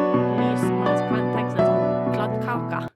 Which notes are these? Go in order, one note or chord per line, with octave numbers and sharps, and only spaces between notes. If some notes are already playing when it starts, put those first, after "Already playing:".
Already playing: F#3 B3 D4 C#5
B2
B3
F#3
D4 D5
B2
B3
F#3 E5
D4
B2
A3
E3